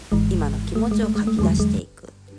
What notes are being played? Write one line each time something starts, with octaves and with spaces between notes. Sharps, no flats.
G#1 G#2 E3 G#3
A3
G#3
A3
G#3
A3
E2 D3 F#3 G#3
G#3